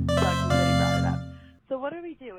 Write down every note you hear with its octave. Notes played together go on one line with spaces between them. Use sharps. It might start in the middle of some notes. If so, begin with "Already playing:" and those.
Already playing: E2 C3 F3 A3 C4
D5
C5 E5
E2 C3 F3 A3 C4 D5 F5